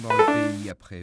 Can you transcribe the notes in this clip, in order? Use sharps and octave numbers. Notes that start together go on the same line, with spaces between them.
B4
A4
D4